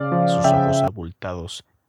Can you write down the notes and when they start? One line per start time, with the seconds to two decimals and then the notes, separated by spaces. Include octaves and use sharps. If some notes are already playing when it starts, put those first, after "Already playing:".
Already playing: C#3 D5 F5
0.12 F3
0.44 C#3 E5 G5